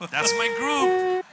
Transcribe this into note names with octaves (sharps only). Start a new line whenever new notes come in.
A#4
F#4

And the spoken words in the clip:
That's my group.